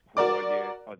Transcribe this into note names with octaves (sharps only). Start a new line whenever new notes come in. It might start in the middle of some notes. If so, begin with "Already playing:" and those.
F#4 A#4 D5 D6